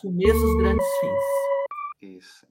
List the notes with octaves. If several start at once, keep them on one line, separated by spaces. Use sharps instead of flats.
D2 A#3 A4 C#6
C#5 B5
D6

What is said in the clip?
começos, grandes fins. Isso.